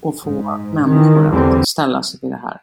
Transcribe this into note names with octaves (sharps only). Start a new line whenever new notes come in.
G#2
D#3 E3
E2 D3 E3 G3 C4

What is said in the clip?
och få människor att ställa sig till det här.